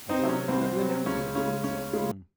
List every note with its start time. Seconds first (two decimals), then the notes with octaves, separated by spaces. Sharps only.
0.09 C4 D#4
0.19 C3 F#3
0.28 C#4
0.48 C2 C4
0.77 C3 F#3
1.06 C#2 C#4
1.35 C#3 G#3 C#4
1.64 C#2 C#4
1.93 C#3 G#3